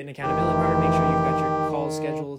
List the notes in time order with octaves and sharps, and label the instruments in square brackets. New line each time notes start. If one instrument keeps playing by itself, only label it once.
[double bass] F1 E3 [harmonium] D#3 [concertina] G4